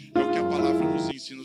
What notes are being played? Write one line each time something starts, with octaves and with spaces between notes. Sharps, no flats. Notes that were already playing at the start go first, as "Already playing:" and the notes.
G#3 F4
F#2
G#3 E4
D#3